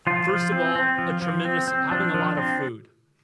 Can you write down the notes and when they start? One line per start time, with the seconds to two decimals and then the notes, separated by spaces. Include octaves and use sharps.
0.07 F3 F4
0.29 F3
0.52 C4
0.75 C4
0.98 F3
1.22 F3
1.45 C4
1.68 C4
1.91 F3 D4
2.14 F3
2.37 C4